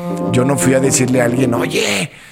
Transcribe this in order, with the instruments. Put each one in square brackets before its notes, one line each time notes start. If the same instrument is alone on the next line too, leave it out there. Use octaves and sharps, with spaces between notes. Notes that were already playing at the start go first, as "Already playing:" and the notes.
Already playing: [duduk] F3
[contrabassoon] G2
F2
G2
F2
[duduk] F3
[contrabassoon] G2 [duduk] D#3
[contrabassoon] F2 [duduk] D#3
[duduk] D3
[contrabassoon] G2 [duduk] D#3
[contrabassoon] F2 [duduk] C3
[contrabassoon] G2
F2
F2
[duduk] D#3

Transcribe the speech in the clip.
yo no fui a decirle a alguien oye